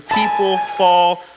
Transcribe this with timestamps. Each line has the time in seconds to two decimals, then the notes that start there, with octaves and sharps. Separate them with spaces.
0.11 G#5 A5 B5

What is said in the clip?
people fall